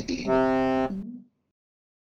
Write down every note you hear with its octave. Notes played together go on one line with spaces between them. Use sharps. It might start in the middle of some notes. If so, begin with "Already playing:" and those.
C3